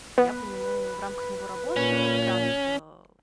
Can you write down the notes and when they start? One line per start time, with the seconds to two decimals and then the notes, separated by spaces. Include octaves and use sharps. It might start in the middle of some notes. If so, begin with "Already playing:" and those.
0.18 B3 B4
1.76 A#2 C#4